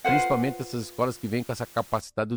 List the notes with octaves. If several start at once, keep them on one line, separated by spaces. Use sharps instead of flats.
F4 B4 C5 F#5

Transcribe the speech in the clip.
principalmente essas escolas que vêm com essa capacidade